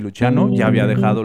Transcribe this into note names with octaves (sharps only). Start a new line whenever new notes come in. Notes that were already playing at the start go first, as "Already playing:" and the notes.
B2 B3
G3
G3
B2
B2
G3